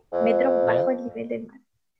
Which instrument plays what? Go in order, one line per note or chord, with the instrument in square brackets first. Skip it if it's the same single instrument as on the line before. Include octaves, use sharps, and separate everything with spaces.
[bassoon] F2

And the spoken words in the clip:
metros bajo el nivel del mar.